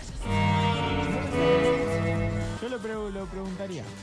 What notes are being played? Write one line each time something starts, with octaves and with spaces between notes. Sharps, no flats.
G2 D#3 A#3
F#2 D3
E2 C#3 E3 B3
G#2 E3